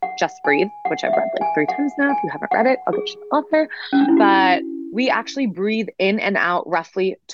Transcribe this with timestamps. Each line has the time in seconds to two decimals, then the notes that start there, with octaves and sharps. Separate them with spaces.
0.02 F#5
0.44 G#5
0.85 F#5
1.07 E5
1.13 F#5
1.41 G#5
1.68 F#5
2.09 G#5
2.51 F#5
2.93 G#4
3.93 C#4
4.01 D4
4.08 E4
4.17 F#4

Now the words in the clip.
Just Breathe, which I've read like three times now. If you haven't read it, I'll get you the author. But we actually breathe in and out roughly